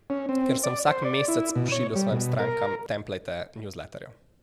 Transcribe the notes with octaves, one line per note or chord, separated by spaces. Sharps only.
C#4
C4
D5
C5
D5
E4
B2
C#5
G3
B2
A#4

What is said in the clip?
ker sem vsak mesec pošiljal svojim strankam template newsletterjev.